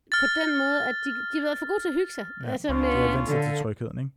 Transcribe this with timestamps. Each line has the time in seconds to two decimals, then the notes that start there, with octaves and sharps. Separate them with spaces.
0.12 F6 A6
2.69 C#2 C#3 C#4 D4 F4
3.27 D3 A4 F5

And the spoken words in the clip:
på den måde, at de, de har været for gode til at hygge sig. Ja, altså Det har med, vendt sig til trygheden, ikke?